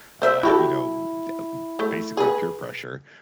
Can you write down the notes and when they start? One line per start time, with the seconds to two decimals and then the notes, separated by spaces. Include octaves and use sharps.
0.22 C5 E5
0.43 E4 F#4 G4 A4
1.79 A3
2.17 G#4 B4